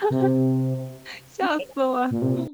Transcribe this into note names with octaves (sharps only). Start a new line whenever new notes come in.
C3
A#2
C3